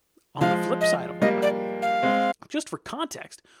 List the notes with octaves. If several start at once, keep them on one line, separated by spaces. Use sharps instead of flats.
F3 G#3 F5
D#5
G3 A#3 D#5
D5
F5
G#3 C4